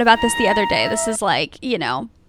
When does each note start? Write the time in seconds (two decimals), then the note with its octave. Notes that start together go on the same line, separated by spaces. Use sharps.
0.15 A#5
0.77 E5